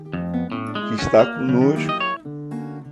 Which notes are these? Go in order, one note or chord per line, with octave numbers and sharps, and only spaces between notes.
F2
A2
G#3
C#4
A#3
C#3
D#3
D#5
C#5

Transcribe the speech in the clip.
que está conosco